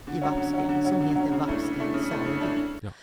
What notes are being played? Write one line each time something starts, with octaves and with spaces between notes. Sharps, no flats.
D3
F#3 C#4
D3
F#3 C#4
D3
F#3 C#4
D3
F#3 C#4
C#3
E3 A3 D4
C#3
E3 A3 D4
C#3
E3 A3 D4
C#3
E3 A3 D4